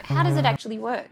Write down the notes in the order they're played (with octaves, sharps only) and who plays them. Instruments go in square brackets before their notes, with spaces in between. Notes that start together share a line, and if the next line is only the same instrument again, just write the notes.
[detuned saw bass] C#3